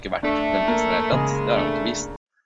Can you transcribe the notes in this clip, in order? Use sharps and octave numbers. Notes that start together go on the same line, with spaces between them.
A3 D4
A#3
C#3 G#3
A3 D4